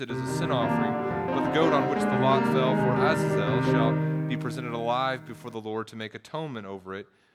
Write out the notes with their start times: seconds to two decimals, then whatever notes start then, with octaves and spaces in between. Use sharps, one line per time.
0.10 C3
0.26 D#3 G3
0.43 C3
0.60 F3 A#3 D4
0.77 D3
0.94 G3 D4
1.10 F3
1.28 C4 D#4
1.44 D3
1.61 G3 C4 D#4
1.78 D3
1.96 G#3 D4
2.12 C3
2.29 G3 A#3
2.45 D#3
2.62 G#3 D#4
2.79 C3
2.96 G3 D4
3.13 D#3
3.30 G3 D4
3.47 C3
3.64 D#3 G3 C4 D#4
3.81 D#3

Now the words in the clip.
it as a sin offering, but the goat on which the lot fell for Azazel shall be presented alive before the Lord to make atonement over it,